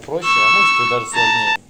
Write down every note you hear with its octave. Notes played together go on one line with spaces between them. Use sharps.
C#6 E6
A5 A#5